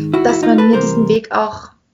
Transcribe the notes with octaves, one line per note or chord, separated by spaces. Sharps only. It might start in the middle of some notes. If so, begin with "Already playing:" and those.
Already playing: G#2 D#3 G#3
E4 F#4
E4 F#4
D#4 F4
A4 B4
C2 C3 E3 A#4 C5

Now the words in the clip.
dass man mir diesen Weg auch